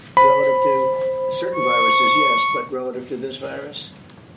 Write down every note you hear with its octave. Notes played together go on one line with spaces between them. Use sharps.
C5 B5
C#6